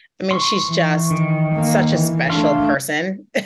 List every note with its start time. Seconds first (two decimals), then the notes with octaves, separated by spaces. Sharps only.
0.31 C6 C#6
0.66 E3
1.10 D#3
1.54 A#3
1.95 E3
2.30 A3 D4 F5 C6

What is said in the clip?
I mean, she's just such a special person